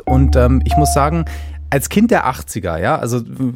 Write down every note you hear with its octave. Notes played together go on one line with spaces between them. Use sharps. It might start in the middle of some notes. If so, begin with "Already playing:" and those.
D2
F5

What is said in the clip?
Und ähm, ich muss sagen, als Kind der 80er, ja, also